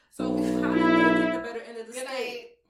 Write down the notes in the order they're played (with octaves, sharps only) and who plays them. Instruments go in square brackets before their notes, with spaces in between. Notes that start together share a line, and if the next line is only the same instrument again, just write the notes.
[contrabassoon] B1
[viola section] E4